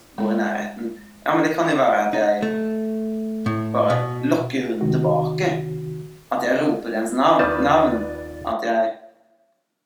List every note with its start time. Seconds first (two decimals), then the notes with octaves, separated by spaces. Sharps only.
0.18 G#3
2.13 D#4
2.42 A3
3.46 A2
3.90 B2
4.81 C2 C3 D#3 F#4
7.39 D#2 D#3 G3 D#4 F4 B4 D5 A5